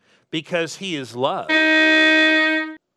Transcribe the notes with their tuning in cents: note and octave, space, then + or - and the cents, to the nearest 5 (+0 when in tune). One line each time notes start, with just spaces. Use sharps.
D#4 +15